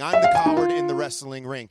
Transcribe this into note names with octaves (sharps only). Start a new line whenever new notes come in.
E5
F5
G#5
D#4
F4